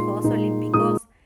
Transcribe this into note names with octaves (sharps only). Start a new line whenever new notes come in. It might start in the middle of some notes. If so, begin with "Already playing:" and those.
Already playing: A#2 G#3 D#4 C6
A#2 G#3 D#4
A#2 G#3 D#4 D#6